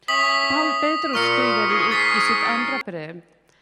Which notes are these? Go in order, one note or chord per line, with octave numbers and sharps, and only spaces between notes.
C#4 E5 D#6 B6 F#7
A#2 C#6 F6 C#7
G#2 G#4
A6 B6 C7